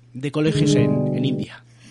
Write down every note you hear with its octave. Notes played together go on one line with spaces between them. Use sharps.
G#3
D3
G#3
G3
B2